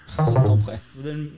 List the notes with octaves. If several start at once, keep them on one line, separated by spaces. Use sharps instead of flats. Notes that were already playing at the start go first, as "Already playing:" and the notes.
D#3
A#2
C3
G#2